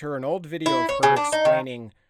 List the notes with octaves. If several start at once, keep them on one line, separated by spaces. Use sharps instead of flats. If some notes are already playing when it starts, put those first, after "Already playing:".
E4
C#5
C#3
D4
D#4
D#3